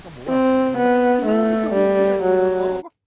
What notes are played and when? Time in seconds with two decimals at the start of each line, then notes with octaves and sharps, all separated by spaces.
0.28 C4
0.77 B3
1.25 A3
1.73 G3
2.23 F#3